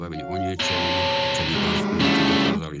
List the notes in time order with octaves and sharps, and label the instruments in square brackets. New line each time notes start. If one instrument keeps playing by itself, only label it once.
[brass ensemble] C#4 F#4 F5
[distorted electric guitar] E2 C3 [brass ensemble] C#5 A5
[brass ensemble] C#3 D#4 F#4 [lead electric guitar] G3 G#3
[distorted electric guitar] C2 A3 [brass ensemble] D3 [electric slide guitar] C#4 E4 F4